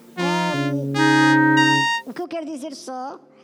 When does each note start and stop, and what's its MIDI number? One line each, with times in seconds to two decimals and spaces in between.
0.18 0.50 53
0.18 0.69 65
0.54 1.79 49
0.95 1.79 63
0.95 1.35 68
1.57 1.97 82